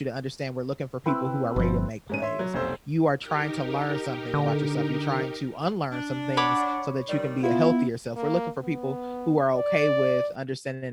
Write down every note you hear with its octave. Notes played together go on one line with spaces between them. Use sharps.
C4 E4 B4
G1 F3
G#2 C#4 D#7
C#5 E5 C6
F#3
F1 B1 C5 E6
D#4 G4 A#4
D3
D4
C#5 F#5 B5 D6
D#3 G3 D5
B3 E4 F4
A#3
B3
D5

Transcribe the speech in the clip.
you to understand. We're looking for people who are ready to make plays. You are trying to learn something about yourself. You're trying to unlearn some things so that you can be a healthier self. We're looking for people who are okay with understanding